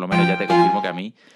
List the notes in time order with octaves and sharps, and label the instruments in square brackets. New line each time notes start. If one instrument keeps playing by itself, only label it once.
[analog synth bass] F3 [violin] G5
[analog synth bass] F3 [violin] G#5